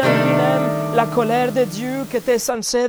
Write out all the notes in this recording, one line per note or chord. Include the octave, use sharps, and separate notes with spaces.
C3 D#3 G3 A3 D4